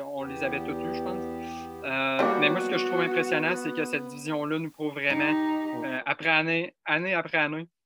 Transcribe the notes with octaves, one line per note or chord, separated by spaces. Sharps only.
E2 B3 G4
G3 A#3 B3 F#4 C#5 A5 D6
D#4 G4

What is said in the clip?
on les avait tous eus, je pense. Euh, mais moi, ce que je trouve impressionnant, c'est que cette division-là nous prouve vraiment, après année, année après année,